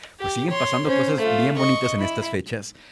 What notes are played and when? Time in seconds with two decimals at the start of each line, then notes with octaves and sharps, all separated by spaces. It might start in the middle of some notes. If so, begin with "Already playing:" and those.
0.20 G4
0.50 C#5 C6
0.86 C#4 C5
1.18 A3 F4
1.57 D#5 C#6
1.99 E4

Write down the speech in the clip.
pues siguen pasando cosas bien bonitas en estas fechas.